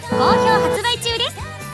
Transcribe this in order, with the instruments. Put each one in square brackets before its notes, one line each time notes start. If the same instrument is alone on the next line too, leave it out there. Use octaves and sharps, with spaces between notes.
[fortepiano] A2 [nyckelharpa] B4
[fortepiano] A2
E3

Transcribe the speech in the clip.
好評発売中で